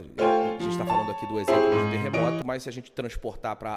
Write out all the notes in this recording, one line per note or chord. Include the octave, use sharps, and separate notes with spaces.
A3 F4 C5 C#5 G5 G#5
F3
C#5 A5
C4 E4 G#4 C5 C#5 E5
G#2
E3 C#5 D#5 D7